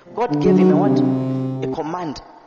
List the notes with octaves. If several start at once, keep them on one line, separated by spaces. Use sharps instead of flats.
D3
F#3
F#3
D3
C3